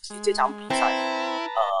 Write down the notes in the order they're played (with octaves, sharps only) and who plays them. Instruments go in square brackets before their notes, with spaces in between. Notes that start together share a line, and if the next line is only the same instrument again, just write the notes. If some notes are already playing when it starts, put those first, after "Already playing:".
[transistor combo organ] G#3
[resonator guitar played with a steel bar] C4 [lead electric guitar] E4 [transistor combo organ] B4 A5 A#5